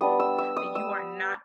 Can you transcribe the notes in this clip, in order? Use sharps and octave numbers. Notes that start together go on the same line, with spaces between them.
G3 B3 D4 D#6
E6
E6
D#6
E6